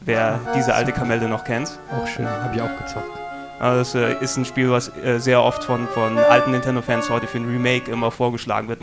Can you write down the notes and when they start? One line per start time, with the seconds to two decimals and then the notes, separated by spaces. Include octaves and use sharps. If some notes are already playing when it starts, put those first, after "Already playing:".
0.09 D4 F#4 A4
0.44 A#3 F#5
0.81 D4 F#4 A4
1.16 A#3
1.52 D4 F#4 A4
1.88 A#3 G5
2.23 D4 F#4 A4 F#5
2.59 C#4 F5
2.95 F4 G#4
3.30 C#4
3.66 F4 G#4
4.01 C#4 E5
4.37 F4 G#4
4.73 C#4
5.08 F4
5.13 G#4
5.44 D4 D#5
5.67 C#5
5.80 G4
5.92 C#5
6.15 D4 D5
6.51 G4
6.87 D4 C#5
7.22 G4
7.58 D4
7.93 G4